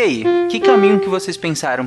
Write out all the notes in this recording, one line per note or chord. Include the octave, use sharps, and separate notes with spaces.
F4
G4